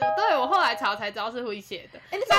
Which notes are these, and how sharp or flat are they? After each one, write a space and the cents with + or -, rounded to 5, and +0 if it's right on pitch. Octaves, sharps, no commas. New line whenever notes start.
D#5 +20 G#5 -30